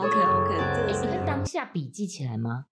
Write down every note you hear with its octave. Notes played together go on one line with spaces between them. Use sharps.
G#4 A4 C#5 C#6 D#6
F#1 A#3
C#2 C4 F#5 G#5 A5 D7
G#3 A#3 C4
F#1 G2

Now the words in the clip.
OK OK，真的哎、你会当下笔记起来吗？